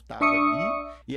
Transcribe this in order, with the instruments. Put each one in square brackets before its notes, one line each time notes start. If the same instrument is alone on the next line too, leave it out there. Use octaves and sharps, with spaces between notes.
[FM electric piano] D4 E5 C#6 D#6 C#7